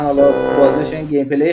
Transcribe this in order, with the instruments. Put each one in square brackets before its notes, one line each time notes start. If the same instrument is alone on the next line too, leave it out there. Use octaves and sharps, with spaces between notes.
[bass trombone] C2 [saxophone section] B4